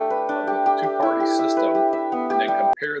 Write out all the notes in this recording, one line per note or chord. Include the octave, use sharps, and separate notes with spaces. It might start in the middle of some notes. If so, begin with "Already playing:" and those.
Already playing: A3 D4 G4
B4
D4
G4
G4
G4
E4
G4
E5
B4
G4
E5
B3
G4
G3